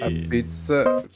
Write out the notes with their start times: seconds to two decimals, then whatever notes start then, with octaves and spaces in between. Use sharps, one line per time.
0.06 E2
0.85 B3 C5 D#5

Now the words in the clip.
A pizza que...